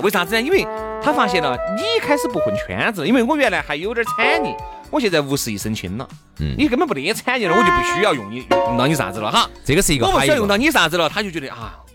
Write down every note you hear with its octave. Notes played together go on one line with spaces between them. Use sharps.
G4
A3
B3
E5
B4
D#5
B5 D#6
G4 A4 C#5 F#5 A5
A5
F4
F4 C#5 F5 A#5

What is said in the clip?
为啥子呢？因为他发现了你开始不混圈子，因为我原来还有点产业，我现在无事一身轻了。嗯，你根本不得产业了，我就不需要用你用用到你啥子了哈。这个是一个，我不需要用到你啥子了，他就觉得啊，